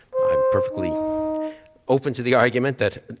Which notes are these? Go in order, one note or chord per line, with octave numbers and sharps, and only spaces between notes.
C5
D#4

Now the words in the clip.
I'm perfectly open to the argument that